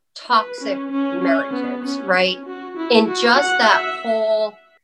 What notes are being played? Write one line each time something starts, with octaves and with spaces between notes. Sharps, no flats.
B4
C#4
C#4
C#4
B3
C#4
C#4
F#4
E4
F#4
F#5
E5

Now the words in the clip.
toxic marriages, right? And just that whole